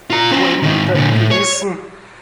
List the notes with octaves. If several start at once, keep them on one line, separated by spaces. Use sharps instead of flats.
F4 A#5
C#4 C5
G#2 D#3
A#2 D3
A2
C#5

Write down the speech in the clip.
wo eben unter gewissen